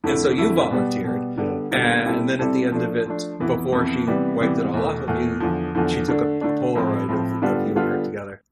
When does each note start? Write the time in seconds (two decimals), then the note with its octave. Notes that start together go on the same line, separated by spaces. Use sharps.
0.04 F2 D3 A3 E4
0.37 F2 D3 A3 E4
0.71 B2 G3 B3
1.04 B2 G3 B3
1.38 D3 G3 B3
1.71 D3 G3 B3
2.04 C3 G3 C4 E4 A4
2.39 C3 G3 C4 E4 A4
2.72 F3 A3 D4
3.06 F3 A3 D4
3.40 F2 E3 B3 E4
3.72 F2 E3 B3 E4
4.07 C3 E3 G3 B3
4.40 C3 E3 G3 B3
4.73 E2 B2 A3
5.07 E2 B2 A3
5.40 E2 D3 F3
5.75 E2 D3 F3
6.08 D3 A3 D4
6.41 D3 A3 D4
6.75 A2 F3 C4
7.08 A2 F3 C4
7.42 D3 G3 B3 F4 A4
7.76 D3 G3 B3 F4 A4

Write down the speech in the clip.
And so you volunteered. Yeah. And then at the end of it, before she wiped it all off of you, she took a, a Polaroid of, of you and her together.